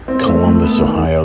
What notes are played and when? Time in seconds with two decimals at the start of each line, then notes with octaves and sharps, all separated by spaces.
0.08 C4
0.26 A3
0.44 A3
0.64 B3
0.81 D#3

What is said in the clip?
Columbus, Ohio.